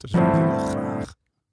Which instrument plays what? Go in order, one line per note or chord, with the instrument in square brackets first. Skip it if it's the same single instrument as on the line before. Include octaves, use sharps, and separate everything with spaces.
[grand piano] G2 D3 A3 C4 E4 [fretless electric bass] F3
[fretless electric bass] E3